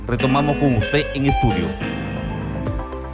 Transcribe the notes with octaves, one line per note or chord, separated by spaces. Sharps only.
G#3 B3
C5 C#5
G5
G3 A3 A#4
G#2 D#3 E3 A#3 C4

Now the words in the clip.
Retomamos con usted en estudio.